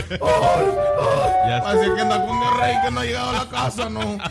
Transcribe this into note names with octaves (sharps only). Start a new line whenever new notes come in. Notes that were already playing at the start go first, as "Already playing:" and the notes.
D#5
F5
G4
D5
C#5
F#5
A4
F#4
F#5
B5
F#5
G5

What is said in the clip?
¡Ay! ¡Ay! Ya- Parece que anda con el rey que no ha llegado a la casa, ¿no?